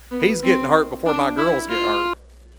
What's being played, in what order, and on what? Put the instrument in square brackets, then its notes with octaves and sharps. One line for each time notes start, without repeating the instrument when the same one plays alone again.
[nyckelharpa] B3
C4
D4
E4
F4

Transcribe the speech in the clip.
he's getting hurt before my girls get hurt.